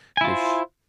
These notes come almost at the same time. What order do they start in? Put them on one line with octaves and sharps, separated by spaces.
G#5 E4 F4 C5